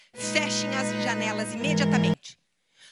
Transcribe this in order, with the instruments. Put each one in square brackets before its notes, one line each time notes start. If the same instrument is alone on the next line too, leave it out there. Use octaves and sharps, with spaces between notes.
[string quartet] A#2 G#3 D#4 B4
G#2 E3 G#3 A#4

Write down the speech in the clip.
fechem as janelas imediatamente.